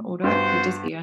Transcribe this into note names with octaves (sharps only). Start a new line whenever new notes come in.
G2 B3 F#4 C5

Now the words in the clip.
oder geht es eher